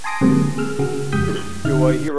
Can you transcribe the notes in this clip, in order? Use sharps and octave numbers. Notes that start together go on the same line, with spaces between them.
G#5 A5 C6 D#6 A#6 D7
D3 F#3 G#3 A#3 C4 G4
G#4 E6 F6
C#3 F#4 G#4
F2 G#3 G4 D#6 G6 B6
A#1 D3 D#4 E5 F6